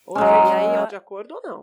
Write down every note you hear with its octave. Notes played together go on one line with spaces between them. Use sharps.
F#3 G#3 C#4